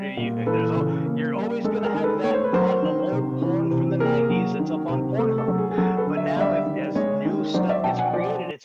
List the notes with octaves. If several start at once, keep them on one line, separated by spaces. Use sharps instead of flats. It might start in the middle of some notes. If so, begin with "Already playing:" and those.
Already playing: G3
A#2
E3 A4 B4
C#3
A#3
G3
G#3 A4
G#4 A#4
D#3
A4 B4
A3 C#5
C5
B4
F#3 A#4 C5
D#3
C3
E3
C3
A#3 G#4 A#4
F#3
D#3
C3
A3 A4
A4
F#3
G#4
G#4
F#3 A4
A4 B4
D3
E5
F5
G3 D5 E5
D#3
G#3 C#5 D#5
D#3
F#3 C5 D5
D5 E5
B2 G5 A5
F#5 G#5
F3 C5 D5